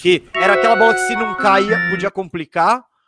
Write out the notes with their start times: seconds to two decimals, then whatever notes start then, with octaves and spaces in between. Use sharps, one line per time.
0.34 F#4 E5 C#6 A#6 F7
0.55 C5 F#5
0.73 F#4 F#6
1.15 A#5 C#6
1.39 C4 E6 F#6
1.68 F3 A#4 A6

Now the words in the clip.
que era aquela bola que se não caia, podia complicar,